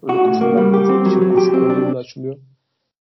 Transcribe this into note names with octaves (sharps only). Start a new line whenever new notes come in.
F#4
A2
A#3
G3
G4
C4
F#3
F#3
G4
C4
D4